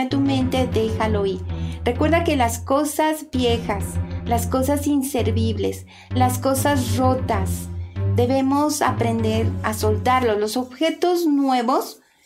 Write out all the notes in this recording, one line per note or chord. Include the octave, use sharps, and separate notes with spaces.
A#2
A2
F2
F2
F#2
F#2
F2
E2
F2
F2
F2
E2
F2
F2
F2
F2
F#2
G2
G#2
F#2
G2
G2
F2
F2
G2
G#2
A2
G#2
G2
F#2
F#2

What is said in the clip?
a tu mente, déjalo ir. Recuerda que las cosas viejas, las cosas inservibles, las cosas rotas, debemos aprender a soltarlo. Los objetos nuevos